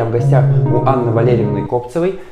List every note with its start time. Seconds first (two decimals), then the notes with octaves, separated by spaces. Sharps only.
0.19 C#3
0.34 C#3
0.50 B2
0.66 D#4
0.81 B2
0.96 B2
1.12 C#3
1.28 C#2
1.43 D#4